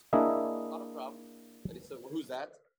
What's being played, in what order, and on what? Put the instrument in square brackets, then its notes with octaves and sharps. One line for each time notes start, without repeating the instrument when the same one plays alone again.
[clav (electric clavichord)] A#3 D4 E4 G#4 D#5 E5